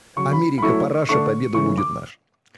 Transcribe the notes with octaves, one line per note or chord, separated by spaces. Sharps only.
C#3 F#3 C#4 C#6
B5
B5
F#3 A3 E4 C#6
D3 A3 D4 C#6
C#3 E3 A3 C#6
D6